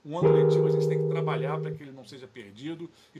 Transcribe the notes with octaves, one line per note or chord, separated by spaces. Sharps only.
D#3 G4 G#4 A#4 B4